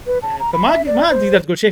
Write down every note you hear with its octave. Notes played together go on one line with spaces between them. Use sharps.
B4
A5
A#5
B5
E5
D5
C5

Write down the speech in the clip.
آه، فما ما تقدر تقول شيء.